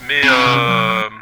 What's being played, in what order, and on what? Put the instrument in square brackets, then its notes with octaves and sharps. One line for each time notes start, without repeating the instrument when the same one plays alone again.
[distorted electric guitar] C#3 [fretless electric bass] C4
[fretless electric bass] C3
F#3